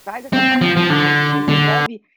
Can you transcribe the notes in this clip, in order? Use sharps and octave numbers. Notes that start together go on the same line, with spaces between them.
C4
F3
F3
D3
D3